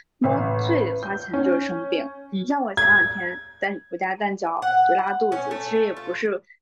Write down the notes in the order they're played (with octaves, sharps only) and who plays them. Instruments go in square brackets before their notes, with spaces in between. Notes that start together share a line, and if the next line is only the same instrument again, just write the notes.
[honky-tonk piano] A1
B4
G6
C#4
[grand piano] G#6
[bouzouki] F#5
C#4
A3
F4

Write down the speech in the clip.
猫最花钱的就是生病。你像我前两天在我家蛋饺就拉肚子，其实也不是